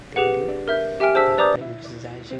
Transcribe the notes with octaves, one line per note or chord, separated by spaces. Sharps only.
G4 G#4 B4 F#5
A#4 E5 G6
G4 E5 G5 G#5 F6 D7
G#4 C5 A5 E6 B6
B4 D5 A#5 D6 D#6 G6